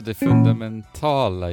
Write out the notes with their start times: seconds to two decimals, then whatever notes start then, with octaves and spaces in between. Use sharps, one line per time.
0.22 C#4
0.26 E3
0.30 A#2